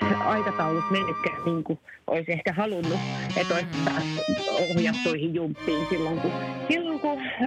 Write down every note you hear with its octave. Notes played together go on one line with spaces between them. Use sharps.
G#2 D6
C2
F#3
C#3
D#3
D#5
G4
F5
A3
B3
G#1 D#4 D5 C6 A6
C3 F#3 G#3 C4 C#4 F4
G4